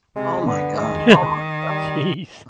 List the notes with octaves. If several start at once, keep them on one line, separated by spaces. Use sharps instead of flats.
C3 G#3
D3 B3
D#3 G#3
G3